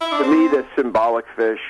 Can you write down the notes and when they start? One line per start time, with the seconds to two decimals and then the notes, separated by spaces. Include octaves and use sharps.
0.01 E4
0.12 D4
0.23 C4